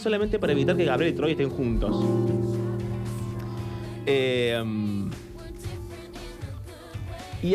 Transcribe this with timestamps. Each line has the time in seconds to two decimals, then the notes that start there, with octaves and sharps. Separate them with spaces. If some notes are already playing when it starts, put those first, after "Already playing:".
Already playing: G2 G3
0.42 F2 C3 F3 G#3
1.87 A#2 G3 C4 E4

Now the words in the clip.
solamente para evitar que Gabriela y Troy estén juntos. Eh, y